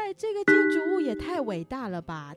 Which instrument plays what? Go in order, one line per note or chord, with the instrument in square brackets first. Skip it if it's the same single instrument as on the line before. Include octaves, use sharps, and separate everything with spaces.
[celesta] D#4 G4 F#6 B6